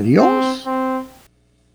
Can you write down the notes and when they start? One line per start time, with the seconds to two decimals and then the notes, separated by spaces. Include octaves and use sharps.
0.19 C4
0.66 C4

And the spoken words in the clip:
Dios.